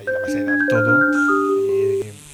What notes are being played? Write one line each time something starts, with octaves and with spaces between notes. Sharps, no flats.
C5 G6
D4
D4 G#6
G6
C5
F6
D4 F6
G6
D4
F6
G4 D#6
G4
G4